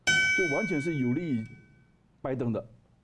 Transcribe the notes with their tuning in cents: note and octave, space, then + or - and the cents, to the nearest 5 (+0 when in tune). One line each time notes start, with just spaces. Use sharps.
F#5 +45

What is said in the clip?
就完全是有利于拜登的。